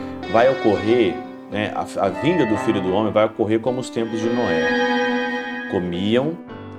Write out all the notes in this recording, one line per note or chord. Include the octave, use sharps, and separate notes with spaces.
F#4
D#5 E5 A5
C3
B3 B4 G#5 G6 A#6